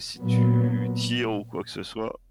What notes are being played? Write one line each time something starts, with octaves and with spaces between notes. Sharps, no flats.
A#2 F#3 B3